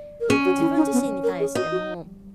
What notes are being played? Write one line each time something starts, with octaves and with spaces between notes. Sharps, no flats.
A#4
C#4 G#4
F#4
E4
D#4
B3
A#4
G#4
D#4 F#4
F#4